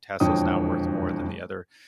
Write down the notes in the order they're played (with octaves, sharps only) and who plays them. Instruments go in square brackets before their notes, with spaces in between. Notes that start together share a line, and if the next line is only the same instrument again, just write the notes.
[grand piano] E1 F2 D3 C#5 G5 D#6